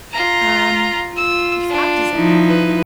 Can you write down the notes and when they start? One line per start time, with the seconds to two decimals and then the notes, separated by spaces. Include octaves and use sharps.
0.12 F4 A#5
1.17 F4 E6
1.70 D4
2.15 F3 D#4 E4
2.48 B4